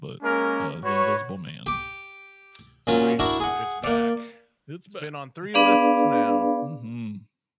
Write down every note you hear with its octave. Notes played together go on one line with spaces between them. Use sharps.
G#3 A#3 C#4 A#4
F#4 B4 C#5
G4 D6
A#2 F#3 C#4 F4
D4 E4 F#4 A#4
G#4 F#5
A#3 D5
B3 D4 G#4 B4 D5 F5